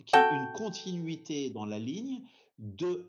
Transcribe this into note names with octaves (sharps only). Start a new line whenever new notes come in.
F#4 A4 G5